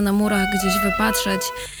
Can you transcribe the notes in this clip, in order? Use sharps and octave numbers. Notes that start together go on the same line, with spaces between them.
F#5
E5
B4